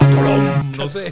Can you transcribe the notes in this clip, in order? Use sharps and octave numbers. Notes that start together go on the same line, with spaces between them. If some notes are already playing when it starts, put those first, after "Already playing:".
C#3